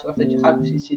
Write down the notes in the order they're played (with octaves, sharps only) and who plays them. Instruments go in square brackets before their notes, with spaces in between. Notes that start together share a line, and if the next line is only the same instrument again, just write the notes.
[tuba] C3 [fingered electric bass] A#3
[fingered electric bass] D#3